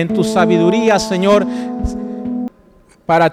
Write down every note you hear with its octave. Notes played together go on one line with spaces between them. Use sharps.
A3
A3
B3
G#3
B3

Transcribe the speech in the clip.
en tu sabiduría Señor, para